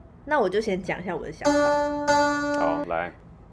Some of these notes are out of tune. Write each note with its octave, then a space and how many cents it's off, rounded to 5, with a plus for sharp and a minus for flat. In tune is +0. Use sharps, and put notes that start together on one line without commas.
D4 -15
D4 -20